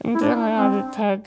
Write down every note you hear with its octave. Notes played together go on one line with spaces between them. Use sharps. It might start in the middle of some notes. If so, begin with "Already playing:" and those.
E4
D4
C4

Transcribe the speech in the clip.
in die Realität